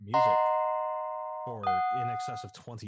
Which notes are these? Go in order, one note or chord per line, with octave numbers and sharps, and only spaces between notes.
D#5 F#5 A#5 C6
F#5 D#6